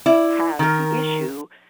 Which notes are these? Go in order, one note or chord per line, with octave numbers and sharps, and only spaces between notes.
E4 D5
D#3 A#4